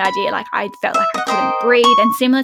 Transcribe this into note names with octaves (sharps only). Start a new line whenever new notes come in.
B5
E5
D#5 F#5
A#4 C5 D#5 G5
C#6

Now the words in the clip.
idea like I felt like I couldn't breathe and similar